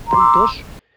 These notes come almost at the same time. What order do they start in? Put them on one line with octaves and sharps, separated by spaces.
A#5 C6 D6 E6